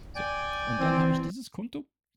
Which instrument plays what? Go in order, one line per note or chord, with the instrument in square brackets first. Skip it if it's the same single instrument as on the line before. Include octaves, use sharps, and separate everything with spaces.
[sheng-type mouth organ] D5 G5 G#5
[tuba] E3 [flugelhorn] C4